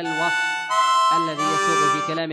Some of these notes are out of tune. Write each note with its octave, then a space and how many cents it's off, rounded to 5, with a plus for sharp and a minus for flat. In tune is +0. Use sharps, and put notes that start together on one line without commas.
F#5 +0 A5 +0
E5 +0 C6 +0
G3 +0 G4 +10 D5 +0